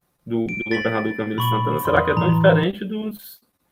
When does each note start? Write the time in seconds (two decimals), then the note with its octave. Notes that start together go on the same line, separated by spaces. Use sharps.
0.49 D7
0.71 A6 B6 F#7
1.38 A#2 B5 C#6 F#7
1.85 F2 D5 C6 D#6
2.17 A2 E3 A#5